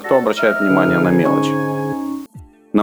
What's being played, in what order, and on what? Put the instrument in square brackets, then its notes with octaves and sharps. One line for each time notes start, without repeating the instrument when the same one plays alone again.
[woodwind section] D4 F#4 A4 [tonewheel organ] A#5
[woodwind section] D#5 E5 F6
[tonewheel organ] D3 G#4 [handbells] D#4 B4
[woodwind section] G#2 G#5
[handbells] C#4 D#4 C#6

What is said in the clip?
кто обращает внимание на мелочь? На